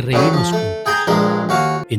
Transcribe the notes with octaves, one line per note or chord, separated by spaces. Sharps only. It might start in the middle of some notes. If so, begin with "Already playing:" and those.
G2 C#3 F#3 A3
F3
A3
G#4 G5 G#5 A#5
A#1 G2 G#3 A#4
D#2 F#4 F5